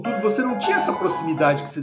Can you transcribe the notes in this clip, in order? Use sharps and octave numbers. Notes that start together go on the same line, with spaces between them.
C#5 F5
F5 G#5
F#5 A5
F#5 A5
B5
G#5 B5
F5 G#5